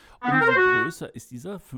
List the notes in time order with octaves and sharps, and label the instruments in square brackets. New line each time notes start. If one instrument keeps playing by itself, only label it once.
[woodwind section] B3
C4
A#4
C5
F#4